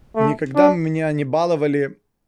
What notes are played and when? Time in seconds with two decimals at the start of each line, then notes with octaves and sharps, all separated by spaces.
0.16 A3
0.56 D4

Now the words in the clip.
никогда меня не баловали